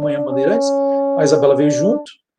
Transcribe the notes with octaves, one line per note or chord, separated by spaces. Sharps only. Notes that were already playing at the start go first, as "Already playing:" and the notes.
Already playing: D4
C#4
D4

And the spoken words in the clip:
Manhã Bandeirantes, a Isabela veio junto,